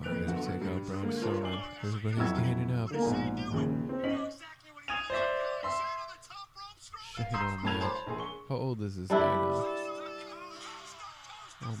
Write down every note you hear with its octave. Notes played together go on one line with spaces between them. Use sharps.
F2 A#2 B4 F#6 D7 F7
D3 F#3 B3 F#4 A4
G2
D3 G#3 A#3
F4 A#4 B4 C#5 A5 C6
D4 D5 G#5 C7 F#7
F2 F#3 E4 F#4 E6 G#6
D3 A#3
A#1 G#2 B2 G#5
A#1 D#2 C#3
C4
C#4 D#5 B6 F#7
D#6 G#6 D#7 F7
C5 D5 E5
E5 C6 E6
F5
A#5 C6 D#6 E6 G6 C7
F#2 A2 A5 B5 G#6 F7
C5 A5 B5 C6
A#1 G#4 C6
C#6 G7
G3 D4 E4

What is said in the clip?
I primary gotta take out Braun Strowman. Strowman. Everybody's gaining up. What does Shane do it? You know exactly what he's going oh, to try to God, Shane on the top rope. Strowman Shane O'Mac. How old is this guy now? Oh